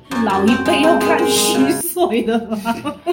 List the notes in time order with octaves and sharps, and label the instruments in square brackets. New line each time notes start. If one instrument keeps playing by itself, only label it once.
[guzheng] F#2
F#2
[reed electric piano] F#4
[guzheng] C4
[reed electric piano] F#4
[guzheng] G#3
[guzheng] C4 [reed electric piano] G#4
[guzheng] G#3 [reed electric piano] G#4
[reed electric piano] A#4
[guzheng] C4
[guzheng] G#3 [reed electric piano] G#4
[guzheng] C#3 [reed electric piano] F#4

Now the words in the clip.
老一辈要看虚岁的嘛。